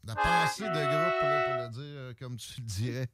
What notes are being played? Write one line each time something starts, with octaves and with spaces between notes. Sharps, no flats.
D4 G#4 C5 G#5
F#4 E5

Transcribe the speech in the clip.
La pensée de groupe, là, pour le dire euh, comme tu le dirais.